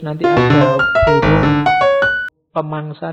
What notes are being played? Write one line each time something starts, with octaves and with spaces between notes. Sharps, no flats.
F4
B2
D3
C5
F6
E5
A#4
G#1
D3
F#5
C#5
F#6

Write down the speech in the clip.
nanti ada burung pemangsa